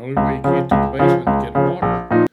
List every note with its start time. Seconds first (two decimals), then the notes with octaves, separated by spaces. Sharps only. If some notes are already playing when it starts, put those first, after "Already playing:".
0.17 C#2
0.44 C#3 F3
0.71 C#2
0.99 C#3 F3
1.27 C#2
1.55 C#3 F3
1.82 A#1
2.11 A#2 F3 D#4